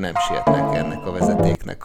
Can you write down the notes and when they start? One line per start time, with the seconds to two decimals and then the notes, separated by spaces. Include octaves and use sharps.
0.15 F5 A#5 C6 D#6
0.47 D3 A3 A#3 C#4 E4
0.75 E7
1.21 F3 G#3 A#3
1.38 G2 E3 G3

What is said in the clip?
nem sietnek ennek a vezetéknek